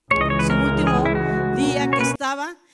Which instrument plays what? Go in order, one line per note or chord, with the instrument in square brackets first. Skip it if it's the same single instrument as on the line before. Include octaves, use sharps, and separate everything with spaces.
[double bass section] C#2 C#3 E3 G#3 [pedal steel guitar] C#5
[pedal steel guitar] D#5
C#5
B4
A#4
G#4
E4
F#4
[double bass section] B2 A#3 C#4
[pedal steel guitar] C#5
B4